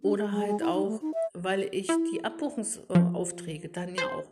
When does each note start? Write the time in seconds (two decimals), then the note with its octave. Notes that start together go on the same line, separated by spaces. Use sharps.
0.03 D4
0.17 G#4
0.30 G#3
0.47 G#3
0.60 E4
0.74 D#4
0.86 A3
1.02 D#4
1.14 E5
1.89 E4
2.95 F3
3.98 C5